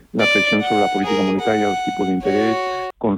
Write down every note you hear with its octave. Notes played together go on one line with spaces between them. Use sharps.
D5
F#5
G#4 A#4
F#5
F#4 C#5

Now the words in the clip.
la presión sobre la política monetaria, los tipos de interés, con